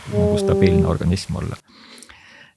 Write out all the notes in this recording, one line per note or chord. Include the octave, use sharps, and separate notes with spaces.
G#3
G3